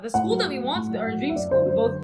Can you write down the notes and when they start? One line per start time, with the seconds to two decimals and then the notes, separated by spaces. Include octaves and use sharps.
0.14 A2 F#5
0.29 F#3
0.45 A2
0.61 F#3
0.75 A2
0.91 F#3
1.06 A2
1.21 F#3
1.30 E5
1.36 F#2 D5
1.51 D3 F#3 C5
1.66 F#2
1.82 D3 F#3